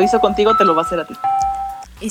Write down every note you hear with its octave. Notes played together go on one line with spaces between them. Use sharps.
F#5
E6
G5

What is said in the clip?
hizo contigo, te lo va a hacer a ti. Y